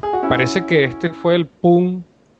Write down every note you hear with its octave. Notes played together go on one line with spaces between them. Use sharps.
G#4
F#4
C#4 E4